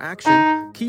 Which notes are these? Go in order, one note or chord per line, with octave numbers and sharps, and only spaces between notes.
D#4